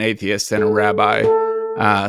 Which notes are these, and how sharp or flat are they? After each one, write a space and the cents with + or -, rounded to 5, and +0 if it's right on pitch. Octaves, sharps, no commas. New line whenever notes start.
A4 -35
A4 +20